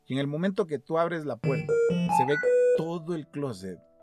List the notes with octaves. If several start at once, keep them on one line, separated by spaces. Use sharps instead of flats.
D#3
A#4
F3
G#5 A5
F#6 B6
B4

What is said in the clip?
Y en el momento que tú abres la puerta, se ve todo el closet